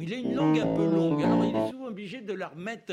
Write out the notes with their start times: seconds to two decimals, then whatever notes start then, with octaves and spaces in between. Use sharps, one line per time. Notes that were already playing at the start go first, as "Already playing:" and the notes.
0.24 C2
0.40 D#3
0.62 A1
0.78 E3
0.91 E3
1.10 D3
1.23 A#1
1.53 A2